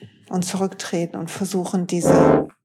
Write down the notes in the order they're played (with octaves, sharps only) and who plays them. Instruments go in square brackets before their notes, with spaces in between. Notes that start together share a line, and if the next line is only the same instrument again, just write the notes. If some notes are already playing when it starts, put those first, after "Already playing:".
[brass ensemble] F#1 D#2 A2 [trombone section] D3 A3 C4